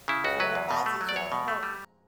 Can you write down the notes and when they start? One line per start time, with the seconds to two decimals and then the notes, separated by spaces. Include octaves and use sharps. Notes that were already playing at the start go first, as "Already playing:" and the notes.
0.08 C#3 E4
0.24 C#2 F#4
0.40 F#3 B4
0.55 E2
0.71 B2
0.86 A3
1.01 F#3
1.09 D5
1.16 E2 C#5
1.32 B2
1.48 A3
1.63 G3